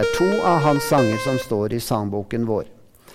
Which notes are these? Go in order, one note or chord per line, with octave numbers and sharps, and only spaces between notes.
A#4
C5